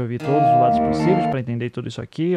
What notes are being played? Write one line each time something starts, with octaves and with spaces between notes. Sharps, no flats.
D#3 A#3
D#2
A4 F5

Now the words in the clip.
ouvir todos os lados possíveis para entender tudo isso aqui.